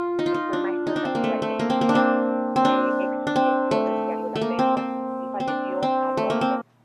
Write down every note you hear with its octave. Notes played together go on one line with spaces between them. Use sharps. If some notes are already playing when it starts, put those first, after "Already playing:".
Already playing: F4
D#4
F4
D#4
D4
D#4
D4
C4
A#3
A3
A3
A#3
C4
A#3
D4
C4
C4
D4
D4
C4
A3
A3
A#3
C4
C4
C4
D4
C4
A3
A#3
C4